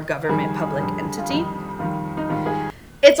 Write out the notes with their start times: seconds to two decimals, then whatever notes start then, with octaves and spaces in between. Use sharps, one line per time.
0.24 A#4
0.29 F2 D#3 G3 G#4
0.79 F2 D3 G3
1.18 F4
1.29 F2 D#3 G3 D#4
1.79 F2 D#3 G3 F4
2.17 D#4
2.29 G#2 D#3 G3 F4
2.46 G#4